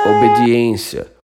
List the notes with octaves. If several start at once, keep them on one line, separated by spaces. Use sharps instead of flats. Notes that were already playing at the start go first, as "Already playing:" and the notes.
Already playing: G#4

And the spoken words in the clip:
obediência